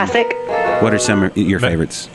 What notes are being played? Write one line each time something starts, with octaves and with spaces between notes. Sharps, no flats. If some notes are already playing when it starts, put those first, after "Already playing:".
B3 A#4
G#3 A#3 A4
B2 G#3 F#4
D4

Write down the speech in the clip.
Mm-hmm. Classic. What are some of your Ma- favorites?